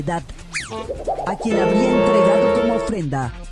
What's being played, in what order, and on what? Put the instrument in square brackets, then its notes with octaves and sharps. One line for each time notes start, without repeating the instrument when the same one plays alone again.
[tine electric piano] F3 G#3 [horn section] E4 A4 A#4
[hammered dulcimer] C#5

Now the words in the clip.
edad, a quien habría entregado como ofrenda